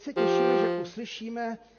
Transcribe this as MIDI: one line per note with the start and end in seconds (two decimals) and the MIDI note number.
0.17 0.86 53
0.17 0.68 67